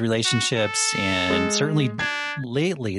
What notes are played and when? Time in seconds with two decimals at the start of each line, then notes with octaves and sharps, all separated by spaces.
0.25 F#4
0.56 A4
1.30 G#3
1.99 D4 G#6